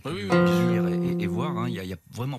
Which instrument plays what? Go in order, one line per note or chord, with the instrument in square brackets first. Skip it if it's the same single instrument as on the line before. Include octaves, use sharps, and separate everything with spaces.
[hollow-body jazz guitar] F3 B3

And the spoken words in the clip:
pu Oui, lire et, et- et voir. hein. Il y, a, vraiment